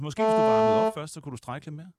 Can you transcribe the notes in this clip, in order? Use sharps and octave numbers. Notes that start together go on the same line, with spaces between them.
A3